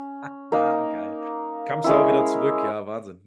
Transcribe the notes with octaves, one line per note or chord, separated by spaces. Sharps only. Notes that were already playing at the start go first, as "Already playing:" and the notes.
Already playing: C#4
A#3 D#4 A#4
G#3 C#4 E4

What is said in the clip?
Ah, geil. Kampfsau wieder zurück. Ja, Wahnsinn.